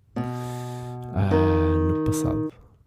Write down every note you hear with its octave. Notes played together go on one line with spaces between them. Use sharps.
B2
D#3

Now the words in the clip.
Ah, no passado.